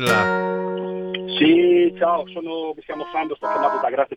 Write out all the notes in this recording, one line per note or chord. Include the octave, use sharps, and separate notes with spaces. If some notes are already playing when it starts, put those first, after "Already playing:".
F#3 A#4
F4
G#3 D#4 E4